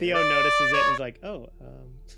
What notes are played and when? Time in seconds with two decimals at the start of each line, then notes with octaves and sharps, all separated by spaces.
0.15 D5
0.74 C#5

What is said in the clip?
Theo notices it and he's like, "Oh, um,